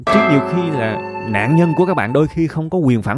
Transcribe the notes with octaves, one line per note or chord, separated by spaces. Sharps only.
G#2 F#3 C4 E5 A5 D6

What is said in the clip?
Chứ nhiều khi là nạn nhân của các bạn đôi khi không có quyền phản